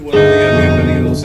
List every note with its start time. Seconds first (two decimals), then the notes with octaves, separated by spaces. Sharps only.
0.13 D2 G2 D3 D4 D#4 G#4
0.51 F2 B2